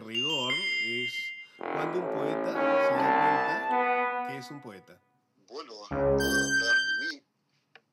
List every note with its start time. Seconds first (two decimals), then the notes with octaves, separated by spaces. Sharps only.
0.15 F7
0.30 G7
0.50 C7
1.59 F1
1.94 A1
2.54 D#2 C#4
2.94 C2 A5
3.70 B3
5.91 C#2
6.20 G6